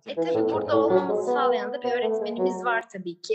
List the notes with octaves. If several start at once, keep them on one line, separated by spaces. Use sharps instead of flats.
E3
A2
G#2
A2
F#3
G#3
B3
B3
A3
G#3
F#3